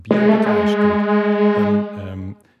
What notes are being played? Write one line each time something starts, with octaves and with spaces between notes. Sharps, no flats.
G#3
A3
G#3